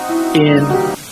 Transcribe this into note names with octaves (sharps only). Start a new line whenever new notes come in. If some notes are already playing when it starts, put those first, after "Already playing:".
Already playing: C4 D#4 F#4
E4
C3 D#3 G3 A#3 D#4
F#4
G4